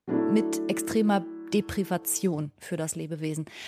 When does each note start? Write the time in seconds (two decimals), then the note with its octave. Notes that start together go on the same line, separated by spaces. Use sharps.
0.08 F#3 A3 D4 E4